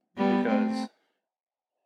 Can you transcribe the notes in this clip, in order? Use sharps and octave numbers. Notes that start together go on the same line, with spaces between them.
G3 B3
A3 C4